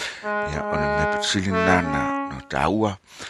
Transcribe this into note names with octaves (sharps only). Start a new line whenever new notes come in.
G#3
G#3
A3
C#4